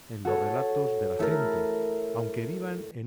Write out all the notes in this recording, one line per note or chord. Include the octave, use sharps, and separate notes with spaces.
F#4 A4 C#5
A3 E4 A4 A#4